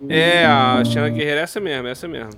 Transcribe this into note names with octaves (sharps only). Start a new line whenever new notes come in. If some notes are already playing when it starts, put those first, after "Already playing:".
Already playing: C#3
E3
A#2
A#2